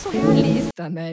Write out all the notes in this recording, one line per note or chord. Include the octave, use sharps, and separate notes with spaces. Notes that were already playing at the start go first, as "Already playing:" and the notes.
D#3 E3 A3 C#4